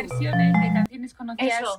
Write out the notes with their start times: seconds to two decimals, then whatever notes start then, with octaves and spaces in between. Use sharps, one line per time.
0.11 B2
0.33 F3
0.54 G#3